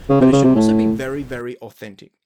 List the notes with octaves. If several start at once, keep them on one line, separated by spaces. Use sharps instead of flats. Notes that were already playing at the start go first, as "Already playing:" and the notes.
C#3
C3
C#3
C3
A2